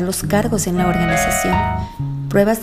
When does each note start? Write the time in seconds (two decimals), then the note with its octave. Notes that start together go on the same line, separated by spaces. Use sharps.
0.23 G2 D#3
0.78 B1 E3 G#3 D#5 E5 F#5
1.08 C#5 F5
1.52 D#2 G#2 F#3 A#5
1.99 C#3